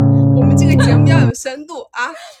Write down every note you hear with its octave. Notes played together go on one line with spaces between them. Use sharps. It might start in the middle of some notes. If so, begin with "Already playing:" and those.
Already playing: A2 C#3
G2
C3
C#3
A2 D3
C#3
A#2